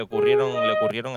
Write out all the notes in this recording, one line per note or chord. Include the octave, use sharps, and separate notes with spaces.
G#4
D#5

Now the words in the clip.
ocurrieron, le ocurrieron